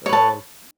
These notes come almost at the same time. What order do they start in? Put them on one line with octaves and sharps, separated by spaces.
C#5 B4 A5